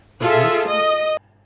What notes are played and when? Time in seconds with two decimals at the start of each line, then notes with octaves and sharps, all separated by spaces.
0.22 F4 G#4 A4 E5
0.67 D#5